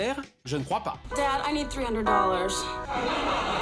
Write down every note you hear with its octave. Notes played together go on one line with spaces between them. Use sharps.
B4 D5
B3 D#4 F#4